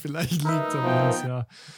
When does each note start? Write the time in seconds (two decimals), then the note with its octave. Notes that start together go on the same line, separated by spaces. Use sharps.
0.45 D#4 A#4 B4 E5
0.83 F3 B3 G5